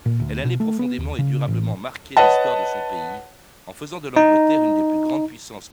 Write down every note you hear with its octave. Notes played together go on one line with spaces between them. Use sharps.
A#2
D2
B2
A3
B3
D#2
C#3
A1
B4 C#5 D#5 F#5 A5
D#4